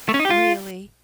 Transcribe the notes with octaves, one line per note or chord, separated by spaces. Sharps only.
A3
C#4
D#4
G4
F4